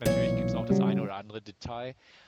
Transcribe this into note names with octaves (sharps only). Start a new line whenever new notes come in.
B1 A#2 E3 C#5
C#3 F#3 G3